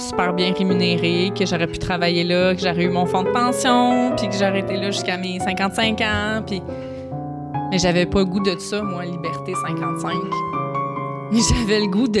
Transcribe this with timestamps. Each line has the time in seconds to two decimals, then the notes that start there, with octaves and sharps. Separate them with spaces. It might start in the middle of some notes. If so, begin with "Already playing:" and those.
Already playing: B3
0.13 A4
0.27 D4
0.41 A4
0.69 A#2 G#4
1.12 G3 G4
1.55 E3 G#4
1.97 G3 G4
2.40 F2
2.62 G#4
2.83 C3 G#4
3.05 A4
3.26 G#3 B4
3.47 C#5
3.68 B3 D#5
3.90 E5
4.11 A#2 D#5
4.40 D5
4.54 F3
4.68 D#5
4.97 F#3 F5
5.40 F2 F#5
5.83 F2
6.26 C#3
6.68 C4
7.11 D3
7.54 D3 G#5
7.97 G3
8.39 G3 C#6
8.82 C#3 D6
9.24 C#3 C#6
9.53 D6
9.68 E3
9.82 D6
10.11 G3 C#6
10.32 C6
10.53 C#3 D6
10.75 C#6
10.96 C#3 C6
11.39 E3 B5
11.81 G#3 A#5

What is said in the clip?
super bien rémunéré, que j'aurais pu travailler là, que j'aurais eu mon fonds de pension, puis que j'aurais été là jusqu'à mes 55 ans, puis... Mais j'avais pas le goût de ça, moi, liberté 55. Mais j'avais le goût de